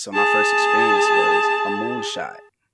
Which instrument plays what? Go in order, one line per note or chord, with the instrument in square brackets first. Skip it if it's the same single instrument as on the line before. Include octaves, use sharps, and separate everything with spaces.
[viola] G#4 A5